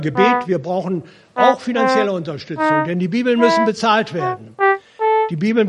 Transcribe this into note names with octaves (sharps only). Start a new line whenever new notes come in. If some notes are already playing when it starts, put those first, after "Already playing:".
B3
B3
C4
D#4
E4
F#4
G4
A4